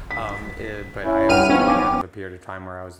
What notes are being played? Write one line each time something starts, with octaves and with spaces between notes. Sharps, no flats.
B6
C#4 E4
G2 F#5 G5 B5 F6 D#7
F3 B3 C#4 D#4
G5 D6